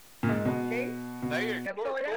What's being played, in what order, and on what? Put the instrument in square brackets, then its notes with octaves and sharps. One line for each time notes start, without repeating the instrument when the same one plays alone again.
[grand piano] A#2
G#2
B2
B2